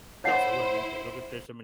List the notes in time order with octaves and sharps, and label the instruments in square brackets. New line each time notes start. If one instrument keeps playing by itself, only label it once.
[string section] E4 C5 [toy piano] C#5 F#5